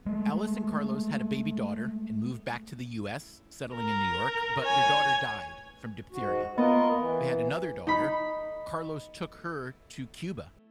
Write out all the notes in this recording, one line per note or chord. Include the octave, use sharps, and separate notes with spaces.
G#3 A3
A#4
C#5 G#5
G#2 F#4
B3 F4 A#4 D#5
E3
D#4 B5